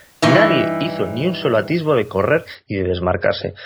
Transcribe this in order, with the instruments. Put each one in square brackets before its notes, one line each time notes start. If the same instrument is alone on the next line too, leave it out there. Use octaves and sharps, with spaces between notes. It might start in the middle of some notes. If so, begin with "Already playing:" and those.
[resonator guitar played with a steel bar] G2 E3 D#4